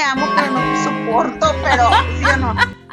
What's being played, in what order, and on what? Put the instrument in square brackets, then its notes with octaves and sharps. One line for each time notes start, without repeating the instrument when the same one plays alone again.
[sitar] F#3 A3 C5 [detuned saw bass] G#3
[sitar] D3 D#3 C4
[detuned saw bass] E2 [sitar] C3
[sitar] B2 D4
[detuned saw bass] G2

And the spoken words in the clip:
amo, pero no te soporto, pero sí o no.